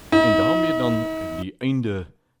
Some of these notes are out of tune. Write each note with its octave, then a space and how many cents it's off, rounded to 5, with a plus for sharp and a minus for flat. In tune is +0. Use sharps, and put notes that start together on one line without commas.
D#4 +45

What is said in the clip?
En daarmee dan die einde